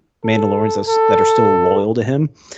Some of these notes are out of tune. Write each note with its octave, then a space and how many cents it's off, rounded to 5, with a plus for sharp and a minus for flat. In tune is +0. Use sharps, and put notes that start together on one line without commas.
A4 +0
A4 +15